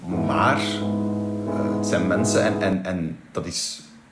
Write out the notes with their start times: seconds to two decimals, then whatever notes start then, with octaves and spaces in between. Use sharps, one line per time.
0.11 G#2 G#3 B3 E4
0.78 G#2 G#3 B3 E4
1.47 G#2 G#3 B3 E4
2.15 G#2 G#3 B3 E4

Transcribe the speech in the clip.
maar uh, het zijn mensen en, en, en dat is